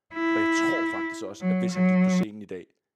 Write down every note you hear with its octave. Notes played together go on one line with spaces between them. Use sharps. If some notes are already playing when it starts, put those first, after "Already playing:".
E4
F#3
F#3